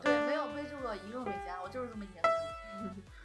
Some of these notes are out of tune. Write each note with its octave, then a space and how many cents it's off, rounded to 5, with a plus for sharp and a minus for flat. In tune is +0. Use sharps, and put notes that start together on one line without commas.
D4 +0
G4 +30
E5 +0